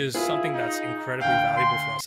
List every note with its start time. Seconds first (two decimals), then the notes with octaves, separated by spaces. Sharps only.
0.15 E4 F4 G#4
0.54 D#4
1.21 D2 F5 G5
1.57 C6